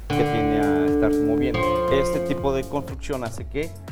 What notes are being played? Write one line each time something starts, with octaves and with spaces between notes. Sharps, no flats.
D3
F3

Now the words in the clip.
que tiende a estarse moviendo. Este tipo de construcción hace que